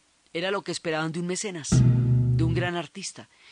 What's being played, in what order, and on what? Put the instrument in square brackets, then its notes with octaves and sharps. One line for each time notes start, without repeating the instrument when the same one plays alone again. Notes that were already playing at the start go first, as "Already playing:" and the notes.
[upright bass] D2 B2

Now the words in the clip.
era lo que esperaban de un mecenas, de un gran artista.